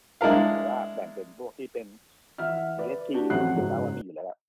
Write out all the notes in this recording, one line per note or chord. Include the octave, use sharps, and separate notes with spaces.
G#3 D4 E4 A#4 F5
E3 E5 F#5 F6
B4 D5
D4 F#4 G4
A1 F2 F#3 F#5 F#6 C7
F#1 G#2 F#3